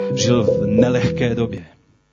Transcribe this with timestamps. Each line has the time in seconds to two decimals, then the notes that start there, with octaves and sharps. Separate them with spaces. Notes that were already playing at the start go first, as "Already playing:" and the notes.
Already playing: G3 B4
0.10 C3
0.18 C5
0.33 E1
0.48 B4
0.56 E2
0.78 E1 B4
1.01 E2
1.24 E1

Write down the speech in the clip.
žil v nelehké době,